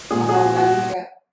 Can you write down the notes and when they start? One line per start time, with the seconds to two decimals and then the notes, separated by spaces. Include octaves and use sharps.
0.11 A#2 G#3 G#4
0.29 G#4
0.34 F#4
0.57 F#4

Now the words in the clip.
Estamos en una liga